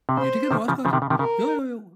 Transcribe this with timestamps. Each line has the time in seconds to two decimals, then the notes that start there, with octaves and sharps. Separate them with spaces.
0.09 C3
0.17 C#3 C5
0.51 C3 D#3
0.68 C#3 F3
0.85 C#3 F3
0.93 C3 D#3
1.02 C#3
1.10 C3 D#3
1.19 C#3 A#4